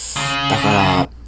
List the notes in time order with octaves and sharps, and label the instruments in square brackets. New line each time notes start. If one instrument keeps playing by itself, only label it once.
[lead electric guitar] C#3